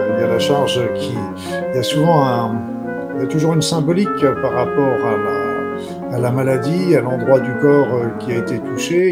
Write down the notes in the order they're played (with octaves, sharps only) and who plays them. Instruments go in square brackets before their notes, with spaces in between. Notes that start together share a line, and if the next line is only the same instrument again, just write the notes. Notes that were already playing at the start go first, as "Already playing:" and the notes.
Already playing: [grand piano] B3 [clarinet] C5
[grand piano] G2
F#3
D3
G2
G2
G3
D3
F#2
F#2
F3
[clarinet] C#5
[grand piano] F#3 [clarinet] C5
[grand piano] D#4
D3
B3
G3
F4
A#2
C4
[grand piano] F3 [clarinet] B4
[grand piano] C#4
[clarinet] B4
[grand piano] C#3 [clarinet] A#4
[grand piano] G#3
D#3
C#4
C3
G#3
[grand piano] C#3 [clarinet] A4
[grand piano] E2 [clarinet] A4
[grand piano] E2 [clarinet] G#4
[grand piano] F3 [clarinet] G#4
[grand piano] F#3 [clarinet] G#4
[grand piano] D4
C#3
A3
C#3
A#3
F#2
F#3
F3
C#4
G#2
G#3
[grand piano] F3 [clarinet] A4
[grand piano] C#4
[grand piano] D3 [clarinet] A#4
[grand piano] A#3
[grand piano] F3 [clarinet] C5
[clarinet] B4
[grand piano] D4 [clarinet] A#4
[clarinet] B4
[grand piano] A#2
A3
E3
G#2
G#2
A3
[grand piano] F#3 [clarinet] A#4
[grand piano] E4
[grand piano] C#3 [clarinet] F#4
[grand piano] B3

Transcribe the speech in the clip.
Il y a la charge qui, il y a souvent un, il y a toujours une symbolique par rapport à la, à la maladie, à l'endroit du corps euh, qui a été touché.